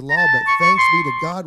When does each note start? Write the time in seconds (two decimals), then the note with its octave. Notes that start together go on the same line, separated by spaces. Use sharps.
0.10 A#5
0.17 A5
0.47 C#6
0.61 C#6
0.78 C6